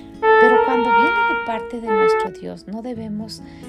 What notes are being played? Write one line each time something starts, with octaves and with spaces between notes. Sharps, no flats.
A4
A#4
A4